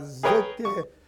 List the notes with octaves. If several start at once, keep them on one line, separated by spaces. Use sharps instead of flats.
G#4 A#4 B4 C#5 G5 D#6
C#6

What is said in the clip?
ضد